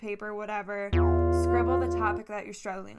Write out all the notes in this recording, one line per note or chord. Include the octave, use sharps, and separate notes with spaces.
E2 F4